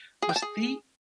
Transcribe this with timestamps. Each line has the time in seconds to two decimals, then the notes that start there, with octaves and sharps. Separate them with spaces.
0.22 G#4
0.29 G5
0.36 A5
0.42 G#4